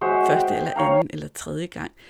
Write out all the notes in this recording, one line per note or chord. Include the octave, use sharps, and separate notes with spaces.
G#3 F#4 C5 E5
G5
C#5 F5 A#5